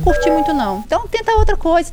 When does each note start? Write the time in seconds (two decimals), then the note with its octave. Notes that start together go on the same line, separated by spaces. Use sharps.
0.10 D5
0.16 B4
0.23 G#5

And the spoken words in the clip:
curti muito não. Então tenta outra coisa.